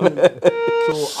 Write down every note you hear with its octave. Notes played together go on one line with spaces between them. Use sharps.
A#4